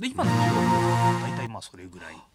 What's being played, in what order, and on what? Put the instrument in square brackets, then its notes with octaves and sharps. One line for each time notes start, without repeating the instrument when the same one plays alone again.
[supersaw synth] A#2 F3 A#5